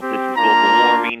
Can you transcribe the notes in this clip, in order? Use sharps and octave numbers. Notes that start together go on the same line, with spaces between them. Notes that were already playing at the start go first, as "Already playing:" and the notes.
Already playing: C4 G4
A#3 D4 F4 A#5